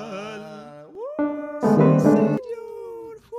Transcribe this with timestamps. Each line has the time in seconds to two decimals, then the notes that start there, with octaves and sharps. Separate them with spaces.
1.19 D4
1.63 D3 G#3 A3 B3
1.77 D#3 G3 A#3 C4 B4
2.04 D3 G#3 A3 D4